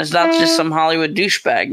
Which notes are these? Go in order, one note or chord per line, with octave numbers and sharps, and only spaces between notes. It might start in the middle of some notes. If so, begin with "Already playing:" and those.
E4